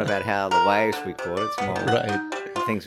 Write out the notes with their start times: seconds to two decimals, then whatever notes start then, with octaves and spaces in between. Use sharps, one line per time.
0.08 B4
0.51 A#4
0.93 D3
1.19 C3
1.37 D5
1.58 B3
1.76 D#3
1.88 F#5
2.09 D#4
2.32 G3
2.56 F4